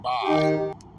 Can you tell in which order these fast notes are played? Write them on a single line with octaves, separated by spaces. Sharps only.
G4 D#4 D#3